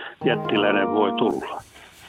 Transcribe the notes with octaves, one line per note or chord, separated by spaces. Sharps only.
D#3
G#3
F4
A#3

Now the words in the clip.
jättiläinen voi tulla?